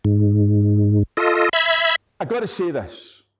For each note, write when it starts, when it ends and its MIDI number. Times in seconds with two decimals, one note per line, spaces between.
0.05 1.03 44
1.17 1.49 65
1.17 1.49 69
1.17 1.49 75
1.53 1.96 76
1.53 1.96 83
1.53 1.96 92